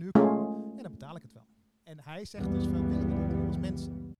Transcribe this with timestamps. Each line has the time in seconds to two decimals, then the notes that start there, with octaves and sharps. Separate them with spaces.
0.15 G#3 A3 C#4 F4
2.37 F#1 C#2 E3 G3 B3